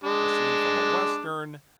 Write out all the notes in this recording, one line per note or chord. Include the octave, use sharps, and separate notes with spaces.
G#3 D4